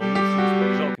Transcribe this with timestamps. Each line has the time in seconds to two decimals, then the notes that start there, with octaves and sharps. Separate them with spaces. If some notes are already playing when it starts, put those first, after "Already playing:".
Already playing: G3 G4 A4
0.15 G4
0.38 F#4
0.61 B3